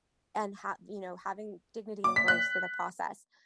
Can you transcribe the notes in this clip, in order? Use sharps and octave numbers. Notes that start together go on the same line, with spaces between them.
D6
B6
F#6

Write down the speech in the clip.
and have, you know, having dignity and grace through the process.